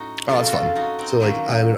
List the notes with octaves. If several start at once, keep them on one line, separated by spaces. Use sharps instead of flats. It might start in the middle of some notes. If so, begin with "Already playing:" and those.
Already playing: A2 F#3 C#4 D#4 F#4
F2 C#3 F#3 F4 A4
F#4
F4 A4
D#4 F#4
C4 D#4
F#2 D#3 F#3 A#3 C#4